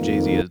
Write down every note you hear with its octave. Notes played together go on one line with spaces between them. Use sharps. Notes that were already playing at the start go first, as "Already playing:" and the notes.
Already playing: F2 D#3 A#3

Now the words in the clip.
Jay Z has